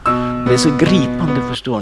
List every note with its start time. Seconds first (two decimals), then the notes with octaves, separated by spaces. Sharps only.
0.06 B2 E6
0.46 B3
0.86 B2
1.28 B3